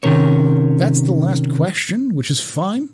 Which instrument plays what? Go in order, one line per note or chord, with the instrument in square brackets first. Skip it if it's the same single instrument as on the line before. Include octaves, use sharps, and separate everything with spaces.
[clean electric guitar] C3 D#3 C#4 A#4 C#5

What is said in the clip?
That's the last question, which is fine.